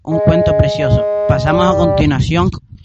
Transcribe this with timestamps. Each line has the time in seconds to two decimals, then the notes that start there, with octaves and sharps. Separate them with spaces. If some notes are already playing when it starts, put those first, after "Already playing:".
0.12 G#3
0.79 G#3
1.47 G3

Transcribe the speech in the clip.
Un cuento precioso. Pasamos a continuación